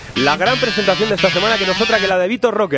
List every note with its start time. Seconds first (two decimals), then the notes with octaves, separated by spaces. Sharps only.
0.17 G3
0.46 D3
1.19 E3
1.34 D3
1.49 G3
1.64 F#3
1.77 G3
1.92 F#3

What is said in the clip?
la gran presentación de esta semana que no es otra que la de Vitor Roque,